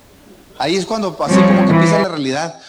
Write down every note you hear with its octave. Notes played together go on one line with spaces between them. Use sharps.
F3 G3 C4 C#5
E3